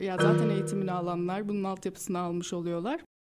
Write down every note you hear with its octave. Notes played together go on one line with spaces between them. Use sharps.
D#3 F#3 F4 A#4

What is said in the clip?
Ya zaten eğitimini alanlar bunun altyapısını almış oluyorlar.